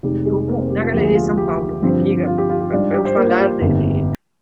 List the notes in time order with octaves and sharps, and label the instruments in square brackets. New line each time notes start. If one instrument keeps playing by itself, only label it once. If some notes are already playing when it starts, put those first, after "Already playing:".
[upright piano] F1 F2 D#3 G#3 D#4 G4
G#3 G#4
A#3 A#4
C4 C5
G4
F4
D2 D3 F3 A#3 G4
G#3 G#4
F4
F4
G4
G2 D3 F3 C4
F4
G4
F4
G4
G#2 G3 D4 F4
G4
C5
A#3 A#4
F4
G4
G1 F2 D#3 A#3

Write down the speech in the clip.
Eu, pô, na Galeria de São Paulo, me liga para eu falar de, de